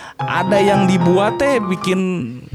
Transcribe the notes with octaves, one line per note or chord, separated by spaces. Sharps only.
C3 G#5
A#5
F3 G#3
G#5
G#5
C3 G5
F3 G#3 A#5
A#2 A#5
C6
G#3
D6
A#2 D6